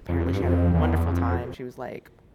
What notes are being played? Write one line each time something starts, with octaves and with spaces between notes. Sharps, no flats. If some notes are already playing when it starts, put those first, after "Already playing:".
F2
E2
F2
G2
F2
E2
F2